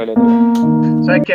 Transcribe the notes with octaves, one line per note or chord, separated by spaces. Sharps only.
A#3
D#3
D4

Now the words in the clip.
el igual. Sabes que